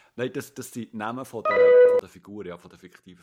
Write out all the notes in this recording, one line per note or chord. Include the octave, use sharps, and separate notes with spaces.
D#5
B5
B4